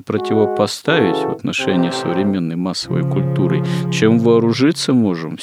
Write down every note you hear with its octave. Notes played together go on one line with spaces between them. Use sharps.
G#3 F#4
C#3 E3 F#4 A4
A1 C3 C4 G4
C#3 F3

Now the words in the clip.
противопоставить в отношении современной массовой культуры? Чем вооружиться можем в